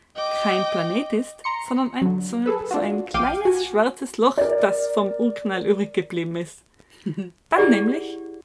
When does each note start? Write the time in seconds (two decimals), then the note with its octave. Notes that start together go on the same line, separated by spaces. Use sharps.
0.16 D#5 G5 D6
1.44 A#5 C6 C#7
2.02 D3 F#3
2.46 G#4 A4 B4
2.71 D4 F4 F#4
3.14 A#1 F5 G5 D6 G6 D#7
3.45 F#4 G#5
4.38 A#4 D5
7.57 E4 G4 G#4 D5 F#5